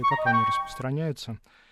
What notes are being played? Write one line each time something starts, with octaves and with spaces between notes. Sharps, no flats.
C#6
A#5
D#5
G5
C#6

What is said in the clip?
и как они распространяются,